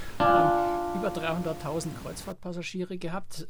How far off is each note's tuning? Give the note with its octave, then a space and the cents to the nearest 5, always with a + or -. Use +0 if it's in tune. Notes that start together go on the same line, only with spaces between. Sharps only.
D4 +0 F4 -10 G#5 -10